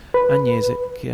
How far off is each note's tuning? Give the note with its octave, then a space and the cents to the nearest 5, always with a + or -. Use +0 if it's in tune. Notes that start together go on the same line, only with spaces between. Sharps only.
B4 +0 B5 +0